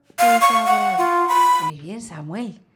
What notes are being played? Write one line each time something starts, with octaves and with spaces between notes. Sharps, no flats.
F5
C#6
F#5
F4
B5